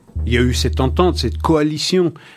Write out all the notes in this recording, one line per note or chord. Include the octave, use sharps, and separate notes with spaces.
D#2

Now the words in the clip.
y a eu cette entente, cette coalition